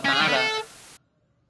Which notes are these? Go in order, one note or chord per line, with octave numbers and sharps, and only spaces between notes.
C#4
G#4
G3
B3
A4